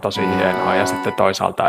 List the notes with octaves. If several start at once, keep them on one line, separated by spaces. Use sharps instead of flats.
F#2 F#5 A5 B5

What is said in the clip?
tosi hienoa. Ja sitten toisaalta,